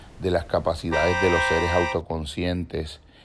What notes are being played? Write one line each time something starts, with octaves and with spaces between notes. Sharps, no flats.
C5 G5 A#5 B5 D6